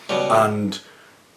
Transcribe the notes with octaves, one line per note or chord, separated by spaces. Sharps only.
C#2 B2 G3 B3 C#5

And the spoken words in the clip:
and